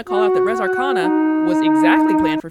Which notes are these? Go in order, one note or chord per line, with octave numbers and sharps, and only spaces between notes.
F#4
D#4